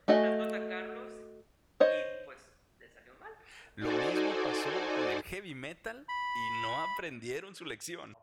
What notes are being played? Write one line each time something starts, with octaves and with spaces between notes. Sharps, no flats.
A3 F#4 D#5 G#5
C5 C#5 D#5
D#4 F#4 A4 C5 D5 G#5
B5